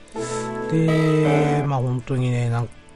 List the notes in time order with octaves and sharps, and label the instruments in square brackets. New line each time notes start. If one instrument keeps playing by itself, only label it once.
[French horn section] B2 A3 [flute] E4 [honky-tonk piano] A4
[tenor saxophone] E4 [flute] A4 [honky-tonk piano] D#5
[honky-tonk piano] G1 C#4 G#4 [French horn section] D#2 [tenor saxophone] D3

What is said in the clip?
で、まあ本当にね、なんか